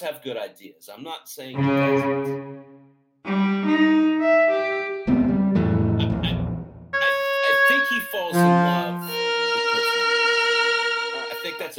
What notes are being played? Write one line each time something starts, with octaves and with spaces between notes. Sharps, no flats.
C#3
G3
D#4
E5
G4
D#1 C#2 B3 C4
G3
F2 A2 E3 A3
A#1 E2
C#5
F3
A#4 F6